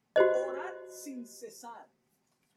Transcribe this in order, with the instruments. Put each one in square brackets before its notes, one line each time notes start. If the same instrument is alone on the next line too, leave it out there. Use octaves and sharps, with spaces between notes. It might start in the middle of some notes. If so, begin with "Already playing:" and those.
[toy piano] F#4 G4 C5 D#5